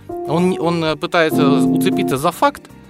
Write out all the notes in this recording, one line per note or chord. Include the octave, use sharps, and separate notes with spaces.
F4
F#4
C3 E3 A3 C4 F4
F4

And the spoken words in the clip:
Он, он пытается уцепиться за факт,